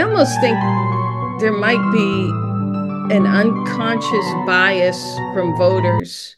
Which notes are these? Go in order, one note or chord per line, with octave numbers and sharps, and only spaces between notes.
A#2 F#5
G5
A#2 G#5
G3 G#5
A5
A#5
G3 B5
A#2 C6
F#3 C6
F#3 C#6
F#3
B2
B2
G3 C#6
C6
G3 F6
E3 E6
E3 D#6
A2 E6
E3
G3
D3
D3 E6
D3 D6
G3 C#6
D6
B2 C#6
B2
B2
C6
D3 B5
D3
D3 C#6
C6
F#3 B5
A#5
B2 A5
F#3
F#3 A5
F#3
B2
F#3
B2 A#5
F#3
A2
A2
A#5
G#3 B5